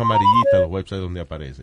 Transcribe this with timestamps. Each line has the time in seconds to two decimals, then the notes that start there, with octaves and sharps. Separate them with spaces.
0.04 C6
0.14 A#5
0.24 B5
0.34 C6
0.45 C#5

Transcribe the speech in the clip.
amarillistas los websites donde aparece.